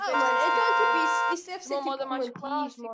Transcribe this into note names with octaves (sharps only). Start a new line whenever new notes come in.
A#4 C5 F5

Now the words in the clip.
Ah, mano, então tipo, isso, isso deve de ser uma tipo moda mais clássica.